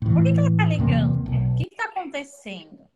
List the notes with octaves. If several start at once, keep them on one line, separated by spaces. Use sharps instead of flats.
A2 E3
E2 C3 A#3
B1